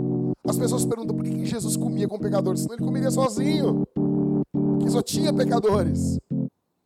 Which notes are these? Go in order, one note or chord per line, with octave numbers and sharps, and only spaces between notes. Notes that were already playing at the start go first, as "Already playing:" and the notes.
Already playing: C3 F3 A#3 D4 F#4
C3 F3 A#3 D4 F#4
C#3 F#3 A#3 D#4
C#3 F#3 A#3 D#4
C#3 F#3 A#3 D#4
C#3 F#3 A#3 D#4
D3 F#3 A3 D4 G4
D3 F#3 A3 D4 G4
D3 F#3 A3 D4 G4
D3 F#3 A3 D4 G4
F2 C#3 F3 A3 C4
C#3 F3 A3 C4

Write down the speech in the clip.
As pessoas perguntam por que Jesus comia com pecadores? Senão ele comeria sozinho. Porque só tinha pecadores.